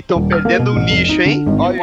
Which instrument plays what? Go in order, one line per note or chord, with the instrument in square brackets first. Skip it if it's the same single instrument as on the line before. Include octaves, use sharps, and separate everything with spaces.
[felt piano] D#1
F6
A#3
B2
A1
F1
D#4
D3
G#1
B3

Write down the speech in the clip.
estão perdendo um nicho, hein? Olha Eu